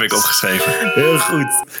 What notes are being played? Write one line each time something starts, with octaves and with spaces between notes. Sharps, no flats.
B5 D#6 F#6 G6
G4 A#4 E5 F#5 A6 E7
F6 C#7 D#7 E7 F#7
F#4 C6 F#6 D#7
G#5 G6